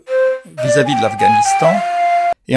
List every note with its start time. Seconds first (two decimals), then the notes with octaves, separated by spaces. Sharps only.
0.08 C5
0.58 D#5
0.64 D5
0.85 G#5
0.90 G5
1.19 G#5
1.45 G5
1.62 E5
1.72 F5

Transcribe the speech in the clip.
vis-à-vis -vis de l'Afghanistan, et